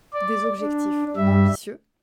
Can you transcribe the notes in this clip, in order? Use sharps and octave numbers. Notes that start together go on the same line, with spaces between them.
D5
D4
G2 G3 E5